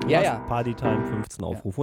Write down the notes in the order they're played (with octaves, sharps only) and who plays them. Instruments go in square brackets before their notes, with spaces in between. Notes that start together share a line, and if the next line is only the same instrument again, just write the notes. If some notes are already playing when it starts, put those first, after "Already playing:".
Already playing: [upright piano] C2 B2 G3
C2 B2 G3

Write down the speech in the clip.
Du Ja, hast ja. Partytime, 15 Aufrufe.